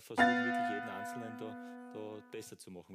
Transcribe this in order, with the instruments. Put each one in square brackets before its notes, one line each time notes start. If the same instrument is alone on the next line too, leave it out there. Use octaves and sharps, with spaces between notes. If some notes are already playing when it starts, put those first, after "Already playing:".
[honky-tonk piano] B3 F5 A6